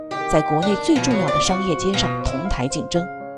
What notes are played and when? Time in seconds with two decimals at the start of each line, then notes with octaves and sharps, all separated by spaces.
0.11 G4
0.62 D4
0.96 B2
1.11 F#3
1.28 D5
1.47 F#4
1.94 B2
2.26 E4